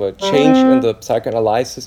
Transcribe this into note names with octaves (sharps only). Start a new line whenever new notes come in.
G3
C4
C4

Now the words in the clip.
a change in the psychoanalysis